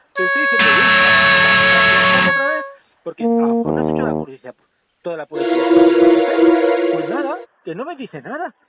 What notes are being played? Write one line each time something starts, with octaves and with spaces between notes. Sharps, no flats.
C#5
F#3 A3
A#3
D#2
E4 F4 A#4 B4 C#5 F5